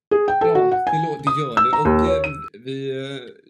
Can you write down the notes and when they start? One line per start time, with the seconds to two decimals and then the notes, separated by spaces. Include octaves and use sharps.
0.11 G#4
0.28 G5
0.41 A4
0.55 F#4
0.72 F#5
0.87 G#5
1.27 D#6
1.57 E6
1.73 A#5
1.85 D#2
2.06 C#5
2.24 D#7